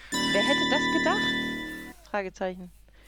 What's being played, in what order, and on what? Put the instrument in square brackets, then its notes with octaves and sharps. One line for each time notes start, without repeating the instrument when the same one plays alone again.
[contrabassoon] D#1 [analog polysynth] B5 A6